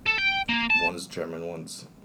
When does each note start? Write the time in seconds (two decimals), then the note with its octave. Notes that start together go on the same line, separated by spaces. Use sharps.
0.06 A4
0.18 G5
0.49 A#3
0.70 A5